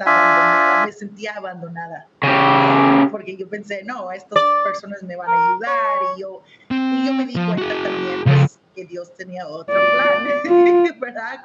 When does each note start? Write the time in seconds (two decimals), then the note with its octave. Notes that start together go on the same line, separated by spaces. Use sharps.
0.06 D4 F4 E5 G#5
2.23 C#3 G4
4.36 D5
5.27 A#4
5.67 C#5
6.71 C4
7.36 F3
7.58 F#4 G#4
8.27 C#2 F3 A4
9.72 D5
10.48 F4